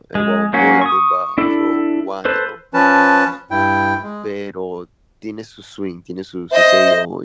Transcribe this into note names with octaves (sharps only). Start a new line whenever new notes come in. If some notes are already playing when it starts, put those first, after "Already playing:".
G#3
F#3 A#3 C#4 F#4
C#6 D#6
D4 E4 A4
A4 B4 C5
F3 C#4 B4 A5
G2 E4 G5
G#3
C5 D#5 E5